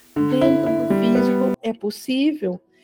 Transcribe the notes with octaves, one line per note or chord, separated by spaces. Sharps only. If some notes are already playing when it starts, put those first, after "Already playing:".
D3
E4
E4
G3
B3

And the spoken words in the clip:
dentro do físico é possível,